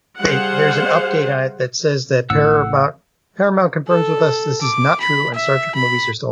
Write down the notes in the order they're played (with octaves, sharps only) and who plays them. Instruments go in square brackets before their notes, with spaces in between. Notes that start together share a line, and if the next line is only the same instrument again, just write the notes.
[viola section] G3 G#4 C5 F5 F#5
[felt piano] A1 [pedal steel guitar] F#5 E6
[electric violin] A4
D6
B5
E5
B5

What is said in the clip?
they there's an update on it that says that Paramount Paramount confirms with us this is not true and Star Trek movies are still